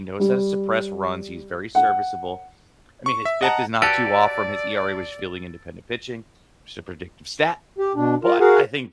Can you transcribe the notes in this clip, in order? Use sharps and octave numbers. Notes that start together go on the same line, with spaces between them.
G3
F#5
C#6
E5
D#5 F#5 A5 A#5
F#4 G4 B4 D5 A5 E6 A6 D7
G4
B2 D4
F4 A#4
F#4 G#4 A#4 F5 F#5